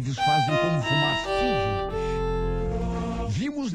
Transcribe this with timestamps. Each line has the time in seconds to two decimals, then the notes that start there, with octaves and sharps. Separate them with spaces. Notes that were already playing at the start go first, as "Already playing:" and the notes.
0.18 G5
0.50 F4 D#5
0.82 E4 A#5
1.26 G4 D5
1.91 A4